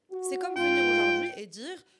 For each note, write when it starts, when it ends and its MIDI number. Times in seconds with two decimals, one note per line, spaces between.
0.12 0.56 66
0.57 1.25 44
0.57 1.25 65
0.57 1.37 79